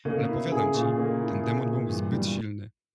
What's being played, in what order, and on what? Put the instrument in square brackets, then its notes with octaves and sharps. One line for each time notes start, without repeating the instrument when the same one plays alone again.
[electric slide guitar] C#3 [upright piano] A#3
[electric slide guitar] B2
[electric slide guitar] C#3 [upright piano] E4
[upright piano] G#4
A#2
A#3
E4
G#4
A#2
[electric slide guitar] G2 [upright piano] E3
[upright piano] G3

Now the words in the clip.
Ale powiadam ci, ten demon był zbyt silny.